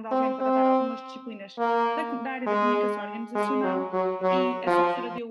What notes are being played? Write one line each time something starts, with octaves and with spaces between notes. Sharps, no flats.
C4
C4
A#3
G#3
G#3
F#3
F#3
F#3
F3